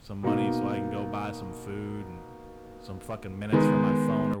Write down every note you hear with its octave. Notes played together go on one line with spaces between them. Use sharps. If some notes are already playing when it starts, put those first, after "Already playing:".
B2 A#3 D#4
D#3 G#3 B3 D#4